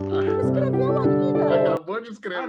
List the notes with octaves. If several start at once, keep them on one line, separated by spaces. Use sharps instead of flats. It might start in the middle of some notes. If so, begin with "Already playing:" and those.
Already playing: G2 G3 D4
G4
A4
C3 G3 C4
G4
A4
D3 G3 D4 A4
A4 D5
C5 E5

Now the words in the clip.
Escreveu ali, garoto. Acabou de escrever.